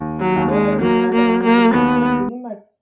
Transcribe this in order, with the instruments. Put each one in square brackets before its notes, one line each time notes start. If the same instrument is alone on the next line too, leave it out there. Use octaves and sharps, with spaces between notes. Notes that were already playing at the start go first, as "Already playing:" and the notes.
Already playing: [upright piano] D#2
[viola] F#3
[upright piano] D#2
[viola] G#3
[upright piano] F#3 [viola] A#3
[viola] A#3
[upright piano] F#3
[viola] A#3
[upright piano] D#2 [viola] B3